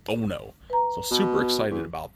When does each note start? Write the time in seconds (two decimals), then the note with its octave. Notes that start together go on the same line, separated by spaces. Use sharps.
0.70 B4 A#5
1.11 B2
1.71 E2